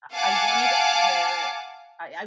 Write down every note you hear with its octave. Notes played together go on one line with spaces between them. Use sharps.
F5 F#5 G#5 A5 D6